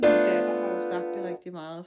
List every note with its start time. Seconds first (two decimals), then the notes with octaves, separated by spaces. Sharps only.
0.02 A3 B3 D4 F4